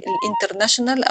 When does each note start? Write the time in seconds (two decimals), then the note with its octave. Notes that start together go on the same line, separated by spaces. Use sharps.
0.07 A#5
0.19 C6
0.32 A#5